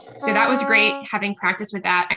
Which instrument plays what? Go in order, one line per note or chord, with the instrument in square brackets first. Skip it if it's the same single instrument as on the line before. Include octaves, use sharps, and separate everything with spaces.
[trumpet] C#4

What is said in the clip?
so that was great having practice with that.